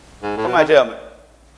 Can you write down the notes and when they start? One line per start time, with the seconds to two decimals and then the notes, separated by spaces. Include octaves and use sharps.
0.23 G#2
0.37 A2
0.47 B2
0.57 D#3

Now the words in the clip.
Somebody tell me.